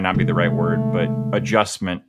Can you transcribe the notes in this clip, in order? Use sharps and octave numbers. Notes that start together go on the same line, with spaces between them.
C3 D#3 G#3 A3